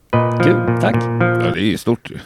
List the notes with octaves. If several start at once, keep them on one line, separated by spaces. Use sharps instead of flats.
A#2 B4 D#5
F3
A#2
A#2
F3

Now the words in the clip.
kul, tack. Ja, det är ju stort ju.